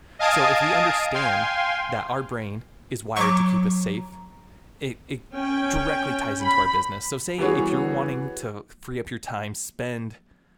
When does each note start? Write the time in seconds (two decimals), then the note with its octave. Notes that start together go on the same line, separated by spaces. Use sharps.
0.19 D#5 F5 G#5 A5 D#6 D7
1.14 F5 G5 G#5 C6
3.17 F#3 A#5 C#6 D6
5.34 C#4 G5
6.42 B5
7.38 E3 G3 B3 F#4 G#4 C#5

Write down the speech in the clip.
So if we understand that our brain is wired to keep us safe, it, it directly ties into our business. So say if you're wanting to free up your time, spend